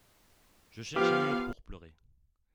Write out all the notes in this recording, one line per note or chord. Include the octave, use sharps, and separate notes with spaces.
F3 B3 G4 F5